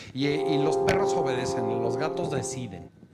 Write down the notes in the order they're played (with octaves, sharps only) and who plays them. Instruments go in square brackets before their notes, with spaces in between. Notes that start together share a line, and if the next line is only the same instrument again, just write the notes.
[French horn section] C#3 F3 G4